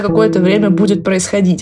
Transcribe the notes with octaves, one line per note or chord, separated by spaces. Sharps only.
E3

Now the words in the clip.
какое-то время будет происходить